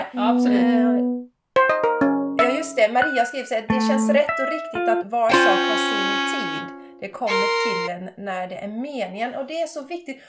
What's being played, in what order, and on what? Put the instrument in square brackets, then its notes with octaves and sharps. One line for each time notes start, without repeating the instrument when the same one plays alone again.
[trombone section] B3
[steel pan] C5
D#5
A#4
C#4
E5
[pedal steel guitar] F#6
A3
E5
F4
[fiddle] C#4 [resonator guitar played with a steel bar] F4 C5 G5
[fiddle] A#4 C6